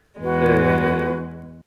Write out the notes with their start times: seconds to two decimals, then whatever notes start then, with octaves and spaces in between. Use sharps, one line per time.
0.21 E2 G#3 F#4 B4